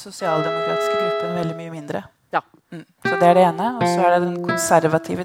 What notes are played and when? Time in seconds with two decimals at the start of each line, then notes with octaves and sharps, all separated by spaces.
0.22 G#4 E5
3.05 G4
3.81 F3
4.49 E4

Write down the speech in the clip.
sosialdemokratiske gruppen veldig mye mindre. Ja. Mm. Så det er det ene. Og så er det den konservative,